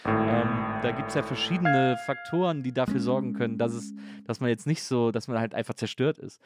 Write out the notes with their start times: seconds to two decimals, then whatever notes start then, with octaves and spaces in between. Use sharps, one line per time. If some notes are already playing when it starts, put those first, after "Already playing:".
0.05 G#1 A2
1.65 F5 G#6
2.88 G#3 A3 C#4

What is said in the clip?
Ähm, da gibt es ja verschiedene Faktoren, die dafür sorgen können, dass es, dass man jetzt nicht so, dass man halt einfach zerstört ist.